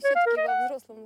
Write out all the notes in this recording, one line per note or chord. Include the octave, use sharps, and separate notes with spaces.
C#5
F5
A#4
D#5
F#5